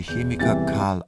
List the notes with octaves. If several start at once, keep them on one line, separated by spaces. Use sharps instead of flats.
E2 G6
C3 E3 G3 A6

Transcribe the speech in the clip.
Chemiker Karl